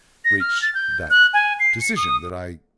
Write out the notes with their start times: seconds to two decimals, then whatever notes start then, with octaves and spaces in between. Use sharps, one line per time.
0.25 A#6
0.40 F6
0.62 A6
0.74 G6
1.10 F#6
1.34 G#5
1.60 C7
1.81 C#7
1.96 D#6